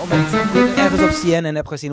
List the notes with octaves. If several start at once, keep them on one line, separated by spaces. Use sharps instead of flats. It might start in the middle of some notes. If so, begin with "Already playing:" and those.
D#3
A3
B3
C#4
D#4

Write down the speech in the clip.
Omdat je het ergens op CNN hebt gezien.